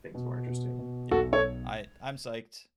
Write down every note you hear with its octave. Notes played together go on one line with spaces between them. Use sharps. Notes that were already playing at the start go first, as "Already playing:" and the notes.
B2
B2
B2
B1 F#4 A4
A4 C#5